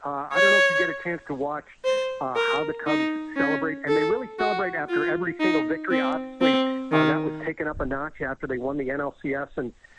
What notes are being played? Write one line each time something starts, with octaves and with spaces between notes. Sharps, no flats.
C#5
C5
A#4
D#4
C#4
A4
F#4
F4
D#4
C4
C4
D#3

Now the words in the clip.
Uh, I don't know if you get a chance to watch uh, how the Cubs celebrate, and they really celebrate after every single victory. Obviously, uh, that was taken up a notch after they won the NLCS and